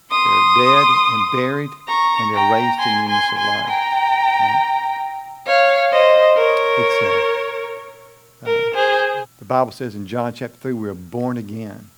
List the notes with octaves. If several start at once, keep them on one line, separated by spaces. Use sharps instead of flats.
C6 D#6
A#5 C#6
G5 A#5
G#5 C6
G#5 C6
G#5 C6
G5 A#5
C#5 F5
C5 D#5
A#4 C#5
A#4
G#4 C5